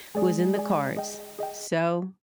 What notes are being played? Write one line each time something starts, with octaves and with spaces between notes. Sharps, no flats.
G#3 G#4 D5 G#5
G#4 D5 G#5
G#4 D#5 G5
G#4 D#5 G5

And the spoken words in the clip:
was in the cards. So